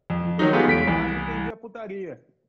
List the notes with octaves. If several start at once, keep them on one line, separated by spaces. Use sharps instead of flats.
F2
D#3 F#3 D#4
G#3 A3 B3 F4 G4 G#4
E2 B6 D7
C2 E3